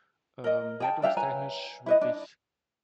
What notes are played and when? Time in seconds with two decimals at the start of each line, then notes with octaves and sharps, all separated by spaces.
0.44 A#4 D#5
0.80 G#4 G5 A5
1.02 D4 E5 F5 G5
1.17 B4 C#5 G#5 A#5
1.86 E4 B4 D#5
2.01 D4